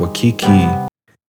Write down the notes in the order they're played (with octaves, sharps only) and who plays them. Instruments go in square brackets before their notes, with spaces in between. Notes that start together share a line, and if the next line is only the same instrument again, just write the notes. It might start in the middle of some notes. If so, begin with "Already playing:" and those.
Already playing: [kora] G#2 D#3 G3 G#3
C3 G3 B3
B3